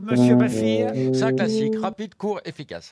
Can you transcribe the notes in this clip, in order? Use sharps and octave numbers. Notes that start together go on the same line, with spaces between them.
B2
A2
C3
A3